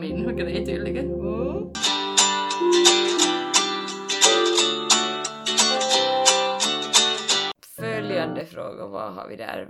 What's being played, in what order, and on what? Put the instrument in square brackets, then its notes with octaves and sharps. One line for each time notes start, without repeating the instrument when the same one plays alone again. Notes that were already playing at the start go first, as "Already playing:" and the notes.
[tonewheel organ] D2 F3 G3 C4
[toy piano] F4
D#4
[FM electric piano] F4 A4 C#5 D#6
[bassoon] C4
[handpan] B2 E3 [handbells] C#5
[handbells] D#4 [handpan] F5
[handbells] B3 D#4 F#6 [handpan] G4 A4 D5
[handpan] F3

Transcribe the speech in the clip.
min grej tydligen. Mm. Följande fråga, vad har vi där?